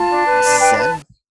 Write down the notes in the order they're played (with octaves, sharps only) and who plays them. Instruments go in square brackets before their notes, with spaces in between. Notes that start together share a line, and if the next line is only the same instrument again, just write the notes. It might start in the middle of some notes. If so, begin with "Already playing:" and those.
Already playing: [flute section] F4 A5
D4
B4
D4
B4 G5
B4 A5